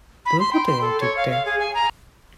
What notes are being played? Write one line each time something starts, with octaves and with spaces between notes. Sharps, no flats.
B5
C6
G5
C6
A4
C#5
F5
F5
G#4
G#5
A#5